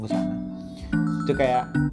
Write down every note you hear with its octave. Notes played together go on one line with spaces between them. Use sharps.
F#3 B3 D4 E5
E3 A3 D4 F#6
E6
E6
F#6
E6
D3 B3 D4 F#6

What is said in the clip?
ke sana itu kayak